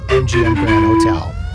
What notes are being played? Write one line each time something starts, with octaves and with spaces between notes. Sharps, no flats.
G4
F4
E4
D4
E4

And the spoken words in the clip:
MGM Grand Hotel.